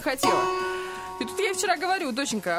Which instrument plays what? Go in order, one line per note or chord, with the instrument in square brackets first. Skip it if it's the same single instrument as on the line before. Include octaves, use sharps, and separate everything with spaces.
[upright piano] F4 A#5 B5 [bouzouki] F#4